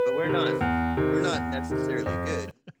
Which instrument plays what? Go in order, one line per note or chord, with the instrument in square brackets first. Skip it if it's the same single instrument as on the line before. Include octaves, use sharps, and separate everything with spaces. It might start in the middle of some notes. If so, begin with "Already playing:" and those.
Already playing: [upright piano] B4
[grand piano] D#3
C3
E2
C3 D#3
E2
C3 D#3
F2